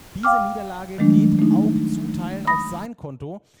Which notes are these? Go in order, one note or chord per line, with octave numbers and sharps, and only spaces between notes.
F5 G5 D6 F6
D#3 F3 F#3 G#3 A3 D4
A3 D4 D#4
B5 D#6 A#6